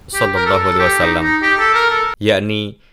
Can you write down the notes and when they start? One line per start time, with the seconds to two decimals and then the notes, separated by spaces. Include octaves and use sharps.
0.14 G4
0.35 A#4
0.46 A4
0.63 A4
0.79 G4
1.00 D#4
1.22 D#4
1.42 G4
1.59 A4
1.74 A#4
1.90 A4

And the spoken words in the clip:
Sallallahu Alaihi Wasallam, yakni